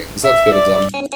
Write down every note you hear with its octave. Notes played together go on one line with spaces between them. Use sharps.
E5
D5